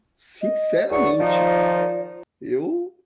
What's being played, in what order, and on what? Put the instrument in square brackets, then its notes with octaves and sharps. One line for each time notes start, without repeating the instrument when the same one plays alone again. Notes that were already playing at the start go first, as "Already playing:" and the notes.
[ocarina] D#5
[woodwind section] E2 F#3 C#6 [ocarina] D5
[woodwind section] D#3 F3 D#4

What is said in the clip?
Sinceramente. Eu.